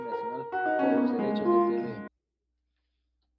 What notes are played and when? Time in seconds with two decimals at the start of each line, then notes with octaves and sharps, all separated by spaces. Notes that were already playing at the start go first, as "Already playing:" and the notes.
Already playing: A#4
0.12 A#4
0.52 F#4
0.65 D#4
0.79 C#4
0.91 A#3 B3
1.19 G#3
1.45 F4